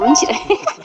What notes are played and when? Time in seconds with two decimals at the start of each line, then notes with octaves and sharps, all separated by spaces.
0.01 F5
0.04 F#5
0.07 A#5
0.10 C6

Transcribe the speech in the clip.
mentira.